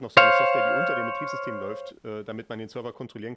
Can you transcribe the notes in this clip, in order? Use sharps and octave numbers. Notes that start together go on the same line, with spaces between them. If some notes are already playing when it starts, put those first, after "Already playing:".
C5 C#5 F5